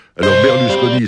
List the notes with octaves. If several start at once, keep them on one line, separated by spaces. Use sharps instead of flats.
C3 C5 D#5
F5
G3 C4 C5